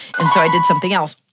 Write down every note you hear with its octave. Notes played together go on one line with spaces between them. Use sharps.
F#6
C6
B5
C#6
B5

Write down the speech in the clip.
And so I did something else.